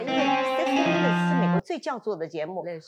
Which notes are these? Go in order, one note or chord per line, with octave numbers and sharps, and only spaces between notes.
C4
C#4
C4
C#4
D#4
F3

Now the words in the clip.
因为 Sixty Minutes 是美国最叫座的节目，